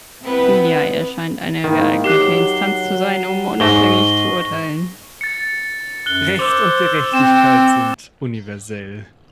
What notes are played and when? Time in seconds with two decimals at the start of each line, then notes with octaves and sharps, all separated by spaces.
0.24 B3 C4 E4 B4
1.64 G#2 D#3 A#3 E4
2.04 F#3 G4 F#6 C7 G7
3.60 G#2 C#6 A#6 G7
5.21 A6 C#7
6.06 F#2 F#6 G7
6.39 C5 D6 E6
7.14 C4 E7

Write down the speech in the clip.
Ja, er scheint eine geeignete Instanz zu sein, um unabhängig zu urteilen. Recht und Gerechtigkeit sind universell.